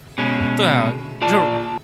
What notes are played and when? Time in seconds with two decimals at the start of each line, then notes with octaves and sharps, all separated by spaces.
0.18 B2 G#3 C#4
1.22 A#2 F4 D5 A5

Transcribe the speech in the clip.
对啊，就是